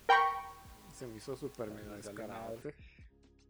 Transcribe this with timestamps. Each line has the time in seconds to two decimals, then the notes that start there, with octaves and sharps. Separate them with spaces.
0.09 A#4 G5 A#5 B5 C#6